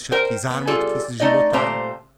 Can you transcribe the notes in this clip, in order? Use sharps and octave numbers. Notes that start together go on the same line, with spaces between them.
A#4 C5 G5
B3
G3 F4 G#4 A4
A3 D#4 D5 D#5
A#2 G3 A3 C4 C5 A#5